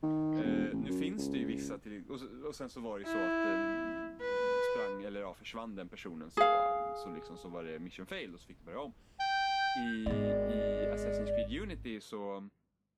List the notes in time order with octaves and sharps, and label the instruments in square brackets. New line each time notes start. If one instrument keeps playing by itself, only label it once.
[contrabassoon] D#3
E1
A1
F#2
C#2
[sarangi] E4
B4
[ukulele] G#4 F5
[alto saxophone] G5 [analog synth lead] G6
[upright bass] G#1 B3 [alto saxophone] G#3 [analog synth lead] D5